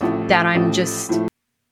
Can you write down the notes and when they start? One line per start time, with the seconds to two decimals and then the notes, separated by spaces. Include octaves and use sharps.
0.01 A1 A2 F3 A3
0.54 A1 A2 F3 A3
1.09 A2 F3 A3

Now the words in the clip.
that I'm just